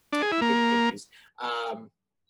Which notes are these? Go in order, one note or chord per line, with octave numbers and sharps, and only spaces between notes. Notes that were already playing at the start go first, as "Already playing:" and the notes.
D4
G#4
E4
A#3